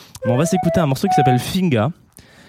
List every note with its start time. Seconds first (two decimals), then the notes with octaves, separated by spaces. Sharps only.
0.22 C5
0.32 D5
0.43 E5
0.54 F#5
0.64 E5
1.06 F#5